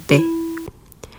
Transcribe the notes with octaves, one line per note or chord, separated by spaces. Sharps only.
F#4
E4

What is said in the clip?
때.